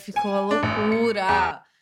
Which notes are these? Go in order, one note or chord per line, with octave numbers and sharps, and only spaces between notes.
G#5
D4
A1
C#7
E2